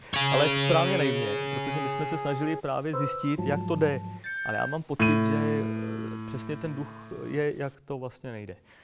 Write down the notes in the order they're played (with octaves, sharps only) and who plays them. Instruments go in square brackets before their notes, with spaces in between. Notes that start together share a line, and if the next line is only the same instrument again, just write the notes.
[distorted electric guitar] G#4 C#5
[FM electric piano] B4 C5 [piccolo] E6
[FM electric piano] G#2 F3 F#3 [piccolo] A5
[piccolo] G6 [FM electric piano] A6 C#7
[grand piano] A2 D#7